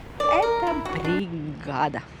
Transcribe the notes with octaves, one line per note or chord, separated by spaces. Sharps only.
D5
A#4
E4
F#4
D4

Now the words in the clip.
это бригада